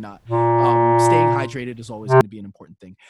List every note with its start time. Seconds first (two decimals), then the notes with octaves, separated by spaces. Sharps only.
0.28 A#2
2.05 C3